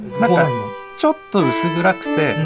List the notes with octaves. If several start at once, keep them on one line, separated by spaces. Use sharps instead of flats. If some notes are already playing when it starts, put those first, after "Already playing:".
G4 B4
E4 A4
D4 A4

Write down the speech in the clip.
なんかちょっと薄暗くて、うん。